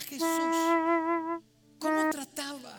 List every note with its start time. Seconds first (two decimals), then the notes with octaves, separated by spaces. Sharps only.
0.19 E4
1.82 D#4